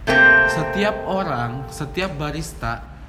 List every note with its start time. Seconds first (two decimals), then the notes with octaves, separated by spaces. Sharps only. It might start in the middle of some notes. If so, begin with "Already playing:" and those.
0.07 C3 A3 A#3 C4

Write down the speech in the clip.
setiap orang setiap barista